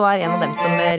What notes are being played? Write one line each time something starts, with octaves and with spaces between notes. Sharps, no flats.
A3 F4
F3 F4 D5 A5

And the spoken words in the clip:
og er en av dem som eh,